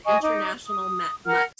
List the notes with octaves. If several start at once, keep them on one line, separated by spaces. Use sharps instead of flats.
D#5 G#5 C#6 D#6
D#4 D6
D#6
A#4 F#5 F6